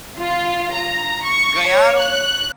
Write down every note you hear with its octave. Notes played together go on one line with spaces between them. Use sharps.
F4
A#5
C#6
C#5
F#6